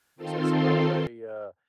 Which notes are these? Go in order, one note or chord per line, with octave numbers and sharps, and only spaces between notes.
D#3 C4 F4 A4 C6